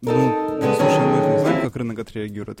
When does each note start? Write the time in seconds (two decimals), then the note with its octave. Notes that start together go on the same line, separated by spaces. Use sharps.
0.07 D#4 A4 A#4
0.61 D3 G3 G#3 B3
0.79 D3 D#3 F#3 C#4 G#4
1.45 A#3 C4 E4 F4 G4